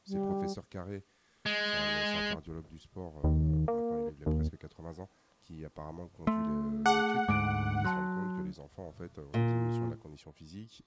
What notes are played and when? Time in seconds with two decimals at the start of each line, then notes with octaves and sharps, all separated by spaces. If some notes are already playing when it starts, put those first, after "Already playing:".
0.07 G3
1.46 G#3
3.24 D#2
3.68 A#3
4.26 D#2
6.27 A3 C6
6.86 G#4 F#5 A5 D6
7.28 D2 G#2 G#3 D6 D7
7.84 F#3 A5 C6 F#6
9.34 A#2